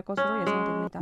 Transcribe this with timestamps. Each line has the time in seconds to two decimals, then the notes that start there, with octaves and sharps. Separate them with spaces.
0.17 C#4
0.46 G#3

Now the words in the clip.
것으로 예상됩니다.